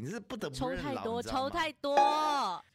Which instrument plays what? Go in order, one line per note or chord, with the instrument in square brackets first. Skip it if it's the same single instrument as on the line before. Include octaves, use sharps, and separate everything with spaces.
[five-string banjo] G#5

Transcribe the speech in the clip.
你是不得不抽太多，抽太多。